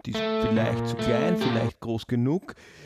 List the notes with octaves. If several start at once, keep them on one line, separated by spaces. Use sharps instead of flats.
A3
A#2
A3
A#2 G4